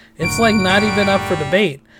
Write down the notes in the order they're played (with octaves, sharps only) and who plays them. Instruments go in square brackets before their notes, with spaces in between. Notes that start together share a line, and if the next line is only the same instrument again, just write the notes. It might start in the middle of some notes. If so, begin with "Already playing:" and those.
[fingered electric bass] F#1 A2 D3 [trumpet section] A#4 F#5 C#6 [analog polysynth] D7
[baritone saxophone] G3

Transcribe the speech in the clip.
It's like not even up for debate.